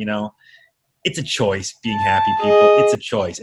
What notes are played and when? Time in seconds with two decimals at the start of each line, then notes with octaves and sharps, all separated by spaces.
1.88 A5
2.39 G#4 D#5